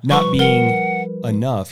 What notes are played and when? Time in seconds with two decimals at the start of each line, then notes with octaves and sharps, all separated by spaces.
0.11 F3 G3 B4 C#6
0.39 A#4 F#5 G7